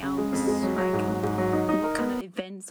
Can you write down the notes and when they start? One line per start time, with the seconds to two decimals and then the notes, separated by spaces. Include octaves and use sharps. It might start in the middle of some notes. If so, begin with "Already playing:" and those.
0.03 C#3
0.18 G#3
0.33 F2
0.47 G#3
0.63 F#3
0.78 F#3
0.93 G#2
1.08 F#3
1.23 G#2
1.38 F#3
1.53 D#4
1.69 D#4
1.84 A#4
1.98 B3